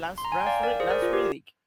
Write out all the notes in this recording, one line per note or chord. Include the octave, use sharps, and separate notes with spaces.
C6
A#5
G#5
G5
D5 F5
A#4 D5
G#4 C5
A#4 D5
F4
G4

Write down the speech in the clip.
Lance, Lance, Lance Riddick.